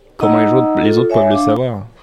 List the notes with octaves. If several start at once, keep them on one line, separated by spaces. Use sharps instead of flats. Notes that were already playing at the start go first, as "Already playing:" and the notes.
D#4 D#5 F#5 A#5 E6
F4 A4
C#5 E5 G#5
D4 F5 D6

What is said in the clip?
comment les autres, les autres peuvent le savoir?